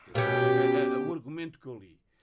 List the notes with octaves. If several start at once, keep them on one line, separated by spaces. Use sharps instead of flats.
B2 C#4 G4